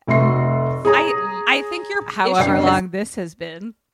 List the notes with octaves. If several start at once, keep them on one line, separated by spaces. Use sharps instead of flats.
F1 A3 F#4 C6 C7
G#4 C#5 A#5 D#6
F#1 D4 G5 C7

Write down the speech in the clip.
I I think your however issue has- long this has been.